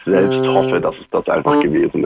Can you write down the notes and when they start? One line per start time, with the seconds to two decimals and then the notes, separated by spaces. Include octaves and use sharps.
0.12 C3
1.47 D3